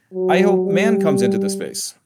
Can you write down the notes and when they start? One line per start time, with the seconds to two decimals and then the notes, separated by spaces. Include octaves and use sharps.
0.14 F#3
0.66 G3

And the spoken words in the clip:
I hope Man comes into the space.